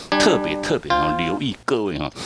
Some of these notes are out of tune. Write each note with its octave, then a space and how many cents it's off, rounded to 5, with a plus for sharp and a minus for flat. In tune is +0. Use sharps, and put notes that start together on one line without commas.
G3 +0 D4 +25 G#5 +0
F4 +0 C5 +0 G5 +35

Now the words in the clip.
特别特别哈留意各位哈，